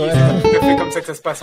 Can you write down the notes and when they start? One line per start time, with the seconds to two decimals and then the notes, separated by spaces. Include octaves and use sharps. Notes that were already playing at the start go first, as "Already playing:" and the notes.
0.14 C3
0.29 A3
0.44 A4
0.62 C#4
0.78 A#4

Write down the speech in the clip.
Ouais. et C'est pas tout à fait comme ça que ça se passe.